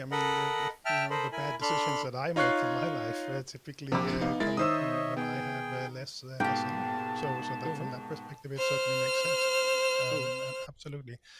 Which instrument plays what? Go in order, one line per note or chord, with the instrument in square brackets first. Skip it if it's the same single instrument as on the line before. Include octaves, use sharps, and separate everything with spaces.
[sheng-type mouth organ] A4 A#4 D#5 F#5 B5
E5 G5 A5 F6
A4 A#4 C5 D#5 B5
E4 A#4 G#5 B5
D4 A4 B5 C6 F6
[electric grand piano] D#4 F4 C#5 C#6 F#6 C7
[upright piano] A#1 D6 [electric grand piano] C3
[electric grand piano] B3 D#4 F5
[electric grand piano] G#3 E4 A#4 [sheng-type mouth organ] G#4 [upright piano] A6
[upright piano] D#3 E6 [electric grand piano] C5 D#6 [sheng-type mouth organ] C#5 D#5 E5
[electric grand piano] B3 [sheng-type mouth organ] G#4 G5
[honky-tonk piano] G#2 B2 [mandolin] A#3 G4 [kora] G5 [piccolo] A5
[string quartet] C5 F6